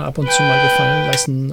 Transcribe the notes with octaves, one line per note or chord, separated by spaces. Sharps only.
B4 G5